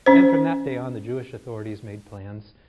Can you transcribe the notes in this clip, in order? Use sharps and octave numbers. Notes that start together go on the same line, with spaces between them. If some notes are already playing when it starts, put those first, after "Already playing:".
C#4 C5